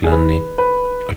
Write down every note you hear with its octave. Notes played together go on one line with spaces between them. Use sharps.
G#4
B4
B4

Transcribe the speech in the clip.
lenni, a